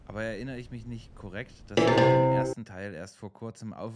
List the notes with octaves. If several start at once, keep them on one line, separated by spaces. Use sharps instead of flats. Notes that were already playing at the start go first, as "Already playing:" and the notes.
E3
C3
C3